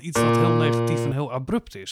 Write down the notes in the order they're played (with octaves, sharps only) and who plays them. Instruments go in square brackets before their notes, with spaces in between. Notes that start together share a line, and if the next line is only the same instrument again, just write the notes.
[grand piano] A#2